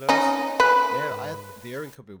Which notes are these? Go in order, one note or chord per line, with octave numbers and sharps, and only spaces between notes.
C#4 D#4
B4